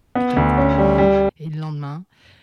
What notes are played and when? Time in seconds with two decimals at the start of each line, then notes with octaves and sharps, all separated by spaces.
0.15 B3
0.36 D2
0.58 C#4
0.78 G3
0.98 G3